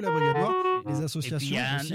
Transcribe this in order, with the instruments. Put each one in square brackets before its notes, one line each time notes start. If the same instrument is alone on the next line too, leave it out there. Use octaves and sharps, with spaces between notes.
[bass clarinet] A#4
A#4
D3
F#4
F#4
G#2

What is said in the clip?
la Brigade Loire, les Et associations il y, a aussi.